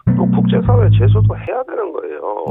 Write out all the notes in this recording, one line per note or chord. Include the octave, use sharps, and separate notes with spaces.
B2 F#3 A3 B3
A1 G#2